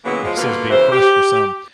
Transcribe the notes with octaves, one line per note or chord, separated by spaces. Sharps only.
C#3 E3 F#3 G#3 A#3 B3
F3 G#3 F4
B2 D3 A#3 F4 F#4 B4
E2 C#3 E3 C5
G4